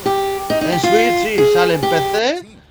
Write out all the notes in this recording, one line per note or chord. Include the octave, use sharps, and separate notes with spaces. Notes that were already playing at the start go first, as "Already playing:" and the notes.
G4
D#4
D#4
G4
F4
G#4
G4